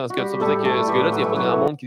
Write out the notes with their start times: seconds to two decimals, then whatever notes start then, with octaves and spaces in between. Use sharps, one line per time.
0.10 F#4
0.17 G3 G4
0.40 A2 G3 A4
0.65 A3 A4
0.88 A2 E3 G3 A3 G4
1.12 F#3 F#4
1.24 E3 E4
1.35 A2 E3 F#3 A3 F#4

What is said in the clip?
Parce que ça veut dire que ce gars-là, il n'y a pas grand monde qui